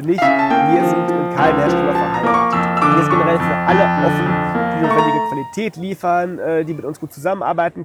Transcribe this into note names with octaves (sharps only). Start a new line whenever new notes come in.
F5
C#3 E5
A5
A#3 G5
F3
F3
C#2
F3
F3 A5
A#5
A#3 D6
C#6
F2 E6
E6
D3 D6
E6
D6
F2 C#6
F2
F2
D3
F2
A#3
A3 A#5
C#6
A#5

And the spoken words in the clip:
nicht. Wir sind mit keinem Hersteller verheiratet. Wir sind generell für alle offen, die notwendige Qualität liefern, äh, die mit uns gut zusammenarbeiten